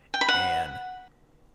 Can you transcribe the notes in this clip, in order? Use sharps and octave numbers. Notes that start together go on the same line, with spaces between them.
G5
B5
F#5